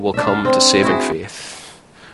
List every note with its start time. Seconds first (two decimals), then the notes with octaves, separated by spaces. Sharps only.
0.14 D4 E5
0.27 F5
0.45 C4
0.83 E4 F#4 G#4